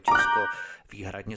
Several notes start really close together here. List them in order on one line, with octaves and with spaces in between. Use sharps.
A#5 D6 F#6 G6